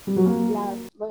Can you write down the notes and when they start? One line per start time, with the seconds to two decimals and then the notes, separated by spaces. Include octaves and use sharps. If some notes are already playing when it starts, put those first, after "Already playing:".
0.07 G3
0.16 F#3
0.26 A#3